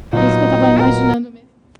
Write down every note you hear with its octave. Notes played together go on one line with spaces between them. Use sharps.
A#2 F#3 B3 D#4
A#2 F#3 B3 A#4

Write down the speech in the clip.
É isso que eu estava imaginando mesmo.